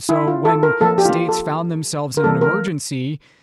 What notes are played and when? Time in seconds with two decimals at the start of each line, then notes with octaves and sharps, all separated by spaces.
0.09 E4
0.28 F4
0.45 A4
0.63 A#4
0.81 F3 A#3 A4
0.98 G4
1.05 F4
1.29 A4
2.17 A#4
2.24 E3 G3 A#3 A4
2.41 A#4